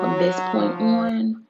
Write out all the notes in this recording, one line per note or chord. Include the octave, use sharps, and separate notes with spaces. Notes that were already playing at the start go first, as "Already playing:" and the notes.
Already playing: F#3
F3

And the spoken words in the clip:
from this point on,